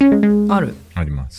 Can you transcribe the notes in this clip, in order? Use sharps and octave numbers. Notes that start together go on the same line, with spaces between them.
C#4
G#3
G#3